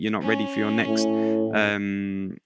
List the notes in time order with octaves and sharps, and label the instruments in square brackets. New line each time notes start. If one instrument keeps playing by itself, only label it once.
[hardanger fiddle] C#4
[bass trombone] A2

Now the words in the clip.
yeah. you're not ready for your next um,